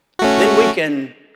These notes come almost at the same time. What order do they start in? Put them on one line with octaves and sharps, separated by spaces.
F#4 A3 C#4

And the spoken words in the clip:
then we can